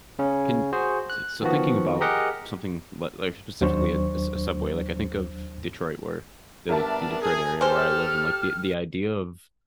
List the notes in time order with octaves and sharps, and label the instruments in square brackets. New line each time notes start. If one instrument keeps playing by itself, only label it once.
[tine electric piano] C#3 C#4
F#4 G#4 C5
F#6
D#3 F3 B3 F#4
G4 G#4 A#4 D#5 F#5
[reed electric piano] D#2 F#3 D4 C5 C#6
[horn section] G3 B3 D4 [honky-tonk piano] A#4 E5 A5
[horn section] G#4
[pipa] G#3 C5 [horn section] G4 A4 [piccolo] F6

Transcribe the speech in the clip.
Can so thinking about something like specifically a, a, subway, like I think of Detroit, where the the Detroit area where I live, and like the the idea of